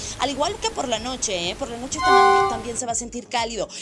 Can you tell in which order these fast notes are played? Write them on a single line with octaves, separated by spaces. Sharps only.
C6 F#5 G4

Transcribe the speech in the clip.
al igual que por la noche, ¿eh? por la noche también se va a sentir cálido.